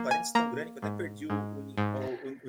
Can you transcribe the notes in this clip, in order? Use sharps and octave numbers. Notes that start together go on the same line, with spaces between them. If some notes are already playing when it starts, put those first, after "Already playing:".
Already playing: A#3
G#5
A#3 A#5
G#2
G#2
G#2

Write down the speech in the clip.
parênteses tão grande que eu até perdi o, o, o,